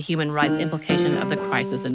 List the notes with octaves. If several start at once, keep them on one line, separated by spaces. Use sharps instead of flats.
D#3
F3
G3
G3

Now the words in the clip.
human rights implication of the crisis in